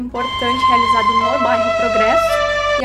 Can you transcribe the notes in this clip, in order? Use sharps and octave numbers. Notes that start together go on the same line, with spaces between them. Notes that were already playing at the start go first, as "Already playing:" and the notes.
C6
E5
D5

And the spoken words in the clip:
importante realizado no bairro Progresso. E